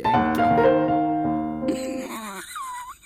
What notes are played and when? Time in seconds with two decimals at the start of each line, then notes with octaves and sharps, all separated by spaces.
0.05 A5
0.14 D#2 F#5
0.38 F5
0.51 D#3
0.57 A#4
0.63 C5
0.88 D#3 F5
1.24 D#2
1.62 C4